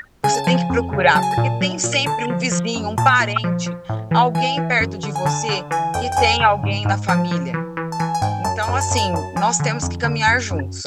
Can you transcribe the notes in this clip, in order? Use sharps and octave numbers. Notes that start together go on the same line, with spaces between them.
C#3 G#5
A5
F3 G#5
F2
C#3
F#3 A5
G#5
A5
A#2
F#3
A#2
D3 A5
F3
F3
F#2
A#2 A5
A#2
F3
F3
A2
E3
E3 G#5
E3
F#2
D3
G#5
D3 A5
D3
E3 G#5
F2 G5
G5
F2 G#5
C#3
G#2
G#2
F3 A5
F3
E3
E3
A5
E3 G#5
G#5
G#2 G5
F#2 A5
A5
F#2
A5
F#2
A5
F#2 A5
F3 G#5
D3
F2
D3
F#2
F#2